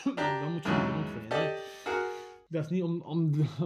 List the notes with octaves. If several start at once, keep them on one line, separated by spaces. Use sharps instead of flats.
D4 G4 A#5
E2 G#2 C#3 E3 F#3
G4 A4 D5 D#5
F#4 G#4 A#4 F#5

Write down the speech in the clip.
dat moet je niet benoemd voor. Dat is niet om, om,